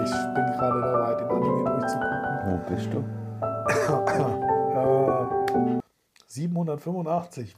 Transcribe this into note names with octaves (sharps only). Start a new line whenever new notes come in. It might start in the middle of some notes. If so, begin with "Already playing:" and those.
Already playing: B2 G3 E5 E6
F#5 F#6
F#5 F#6
E6
D6
E5 E6
D5 D6
B2 F#3 A3 B4 B5
B5
C5 C6
E5 E6
G5 G6
F#6
G6
F#5 F#6
A2 G3
E5 E6
D5 D6
G4 G5
C3 G3 G4 G5
G5
A4 A5
G4 G5
F#4 F#5
F#5
G4 G5
B2 A3 F#4 F#5